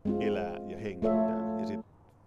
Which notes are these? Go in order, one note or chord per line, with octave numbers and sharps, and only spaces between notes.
G#3 C4 F4
A3 F4 A4 C#5 E5